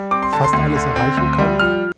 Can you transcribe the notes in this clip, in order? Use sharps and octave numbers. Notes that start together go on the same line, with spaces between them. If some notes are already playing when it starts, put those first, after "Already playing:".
Already playing: G3
C4 D6
C6
D3 A5
C6
D2
D3
C4
D2
G3
F3 F6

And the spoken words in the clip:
fast alles erreichen kann,